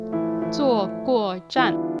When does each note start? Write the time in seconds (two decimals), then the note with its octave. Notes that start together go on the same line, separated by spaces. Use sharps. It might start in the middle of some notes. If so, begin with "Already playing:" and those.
Already playing: A2 F3 A3
0.12 E3 E4
0.42 E3 E4
1.56 D3 E3 G3 B3 D4 E4 F4